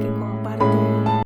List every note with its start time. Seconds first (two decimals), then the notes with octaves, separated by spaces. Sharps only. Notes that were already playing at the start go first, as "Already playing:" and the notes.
Already playing: A2 G#3 C#4 C#5
0.60 A2 G#3 C#4 B5
1.06 A5